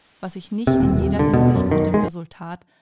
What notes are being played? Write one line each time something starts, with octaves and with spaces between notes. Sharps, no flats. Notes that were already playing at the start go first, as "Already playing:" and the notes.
C3
D#1
D#1
D3
B2
F#2
D#3
G#3